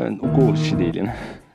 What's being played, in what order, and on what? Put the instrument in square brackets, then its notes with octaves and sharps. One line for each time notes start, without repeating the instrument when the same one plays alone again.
[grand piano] A#2 A#3 E4 [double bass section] D#3
[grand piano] A#2 A#3 E4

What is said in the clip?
o ghost dele, né?